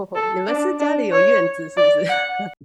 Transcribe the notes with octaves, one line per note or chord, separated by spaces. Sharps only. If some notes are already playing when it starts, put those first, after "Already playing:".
A4
D4
D4
C#5
D5
F#5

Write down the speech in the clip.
你们是家里有院子是不是？